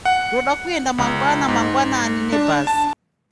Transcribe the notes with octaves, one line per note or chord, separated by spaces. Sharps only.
F#5
C#2
G#2
D4
A5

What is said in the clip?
Ndoda kuenda mangwana mangwanani nebhasi.